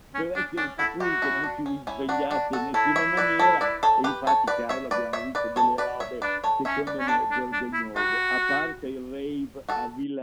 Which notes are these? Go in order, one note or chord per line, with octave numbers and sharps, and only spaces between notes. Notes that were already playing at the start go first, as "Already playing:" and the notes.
C#4
C#4 D4
C#4 D4
E4 F#4 A4
E4 F#4 G4
C#4 E4
D4
C#4
C#4 E4
D4 F#4
D4 F#4
F#4 A4
E4 A4 C#5
C#5 E5
B4 D5
A4 C#5
B4 D5
A4 C#5
G4 B4
A4 C#5
B4 D5
C#5 E5
B4 D5
C#5 E5
B4 D5
A4 C#5
B4 D5
C#5 E5
D4 B4 D5
A4 C#5
C#4 C#5 E5
B4 D5
C#4
D4 A4 C#5
D4
D4
E4
F#4 G4 B4
F#4 A4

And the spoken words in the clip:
per essere sicuri che non si risvegliasse in nessuna maniera. E infatti Carlo abbiamo visto delle robe secondo me vergognose, a parte il rave a Villa